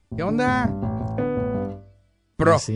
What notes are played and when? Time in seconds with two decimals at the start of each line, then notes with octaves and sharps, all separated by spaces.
0.12 A1
0.28 D3
0.47 A1
0.65 G2
0.83 A1
1.00 A1
1.18 D3 B3
1.36 A1
1.55 G2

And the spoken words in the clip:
¿qué onda? Pro,